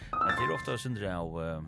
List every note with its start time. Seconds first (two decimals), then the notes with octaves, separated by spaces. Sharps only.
0.13 D#6
0.21 E6
0.29 A6
0.38 C6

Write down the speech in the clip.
men det er ofte syndere av,